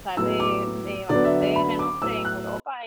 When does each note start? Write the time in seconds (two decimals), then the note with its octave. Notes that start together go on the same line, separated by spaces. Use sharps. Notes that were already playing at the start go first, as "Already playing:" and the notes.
0.17 A2 F#3 B3 E6
0.40 D6
1.09 D3 F#3 B3 D5
1.25 E5
1.41 E5
1.56 B5
1.79 D6
2.02 A2 F#3 B3 E6
2.25 F#6